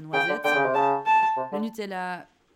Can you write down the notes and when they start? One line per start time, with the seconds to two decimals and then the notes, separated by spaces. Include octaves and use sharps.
0.13 C#3 G5
0.29 D3
0.44 D3 G5
0.55 C#3
0.65 C3
0.74 C#3 A5
1.06 A5
1.37 C3
1.52 D3